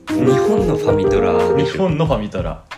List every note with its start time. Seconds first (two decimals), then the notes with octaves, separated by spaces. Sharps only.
0.09 G2 D#4
0.27 F4 G4
0.44 A#3 G#4
0.62 D#3 G#4
0.79 D#3
0.88 A#4
0.96 G2
1.04 G4
1.14 A#3 G#4
1.31 G#4 A#4
1.49 A#3 G4